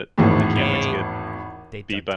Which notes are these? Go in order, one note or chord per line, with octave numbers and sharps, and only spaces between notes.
G#1 E2 A2